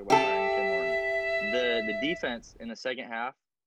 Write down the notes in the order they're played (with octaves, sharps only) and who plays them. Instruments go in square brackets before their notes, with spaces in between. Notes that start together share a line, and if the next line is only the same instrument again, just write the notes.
[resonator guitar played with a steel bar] G4 A4 [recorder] E5